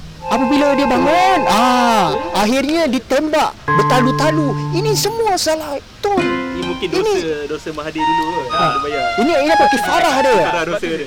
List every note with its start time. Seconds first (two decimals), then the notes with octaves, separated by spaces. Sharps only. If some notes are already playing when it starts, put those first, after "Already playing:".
0.20 C5 G#5 A5
3.68 D3 A4 C6 G#6
6.17 C4 F4 B4 C5
6.62 G5
7.98 A#5
8.50 D#6
8.91 F5
9.48 G#5
9.83 F#5
10.17 A5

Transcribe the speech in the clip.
Apabila dia bangun ah Akhirnya ditembak Bertalu-talu Ini semua salah Tun Ini mungkin Ini- dosa dosa Mahathir dulu ke. Ha. Dia bayar. Ini ini apa kifarah dia Kifarah dosa dia.